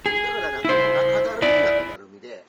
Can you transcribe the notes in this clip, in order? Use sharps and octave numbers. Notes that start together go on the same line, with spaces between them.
G#4
E4 C5
E4 D5